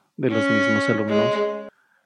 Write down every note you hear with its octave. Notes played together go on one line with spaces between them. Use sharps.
C#4
G#3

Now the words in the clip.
de los mismos alumnos